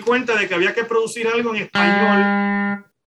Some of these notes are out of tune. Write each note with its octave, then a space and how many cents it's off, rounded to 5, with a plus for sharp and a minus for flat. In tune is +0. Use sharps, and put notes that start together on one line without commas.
G3 +45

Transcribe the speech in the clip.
cuenta de que había que producir algo en español